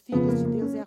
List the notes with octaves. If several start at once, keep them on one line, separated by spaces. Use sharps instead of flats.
F2 C#3 F3 B3
A#3
A#3
C#4